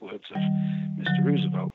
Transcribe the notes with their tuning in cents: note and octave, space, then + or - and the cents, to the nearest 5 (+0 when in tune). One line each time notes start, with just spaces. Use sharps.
D#3 +0 G3 -30
D3 +0 F#3 -35